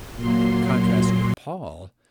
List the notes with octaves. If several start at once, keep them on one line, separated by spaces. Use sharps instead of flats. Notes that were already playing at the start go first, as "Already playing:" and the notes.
A#2 F#3 A#3 C6